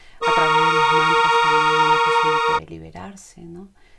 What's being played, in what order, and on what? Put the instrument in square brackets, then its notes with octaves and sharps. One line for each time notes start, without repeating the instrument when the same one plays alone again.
[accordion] A#4 A#5 C#6 D#6